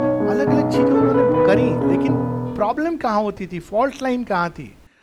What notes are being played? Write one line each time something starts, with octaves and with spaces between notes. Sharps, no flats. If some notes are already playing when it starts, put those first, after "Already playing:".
Already playing: B1 C#5
G#3
B1
C#3 B4
A4
E1
B4
D#2
B4
E1
C#3
E1